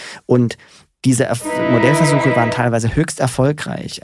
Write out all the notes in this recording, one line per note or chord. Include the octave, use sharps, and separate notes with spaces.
D#4 E4 B4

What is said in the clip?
Und diese Modellversuche waren teilweise höchst erfolgreich.